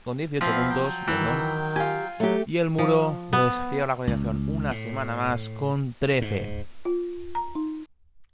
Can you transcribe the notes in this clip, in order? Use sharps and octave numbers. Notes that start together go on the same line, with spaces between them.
F3 B3 C4 E5 F5
F#3 G5
D#3 E3
F4 G4 G#5
F#3 A3 G4
F3
B3
C#2
A2
G#2
F4
A#5
D#4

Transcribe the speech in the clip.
con 18 puntos, perdón. Y el Muro, pues, cierra la comunicación una semana más con 13.